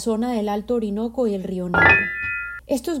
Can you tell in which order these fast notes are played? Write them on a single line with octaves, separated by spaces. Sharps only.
F6 G#6 B6 A6 D#7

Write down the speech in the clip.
zona del Alto Orinoco y el Río Negro. Estos